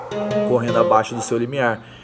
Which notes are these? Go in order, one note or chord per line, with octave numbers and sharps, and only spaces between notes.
G#3
G#3
F3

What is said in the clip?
correndo abaixo do seu limiar.